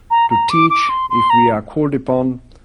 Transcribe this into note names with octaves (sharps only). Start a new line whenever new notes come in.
A#5
A#5
D6
D6
C6
C6
A#5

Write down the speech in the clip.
to teach if we are called upon,